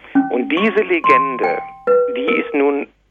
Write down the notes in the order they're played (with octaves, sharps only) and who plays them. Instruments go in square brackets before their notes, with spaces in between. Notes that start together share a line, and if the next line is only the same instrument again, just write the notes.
[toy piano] C#4
C#6
C6
G5
B4
A#4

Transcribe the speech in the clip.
Und diese Legende, die ist nun